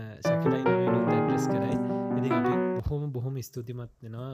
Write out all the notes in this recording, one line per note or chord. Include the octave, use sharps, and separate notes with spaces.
E3 D5
C3 A4
F#3 A#4
A#2 A4
D#3 G#4
C3
G3
B2
G3
B2
B3 E4
F#4
F#3